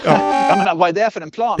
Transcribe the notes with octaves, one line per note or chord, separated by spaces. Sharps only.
D4 G4
C#4 G5